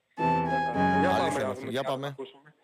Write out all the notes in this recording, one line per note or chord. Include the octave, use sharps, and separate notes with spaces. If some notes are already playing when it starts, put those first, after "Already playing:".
E2 C3 E3 A5
G#5
F#2 C#3 G#3 G#5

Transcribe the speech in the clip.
Μια χαρά. Για πάμε, να για πάμε.